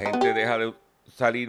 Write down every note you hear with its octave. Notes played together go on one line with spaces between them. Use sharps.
D#4
B3
G4